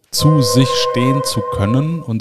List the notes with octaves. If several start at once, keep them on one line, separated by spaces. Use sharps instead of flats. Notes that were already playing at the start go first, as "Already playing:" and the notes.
B4 C5 D#5 C6